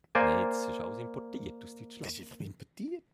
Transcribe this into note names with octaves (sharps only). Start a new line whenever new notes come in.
A#3 C5 D5 G#5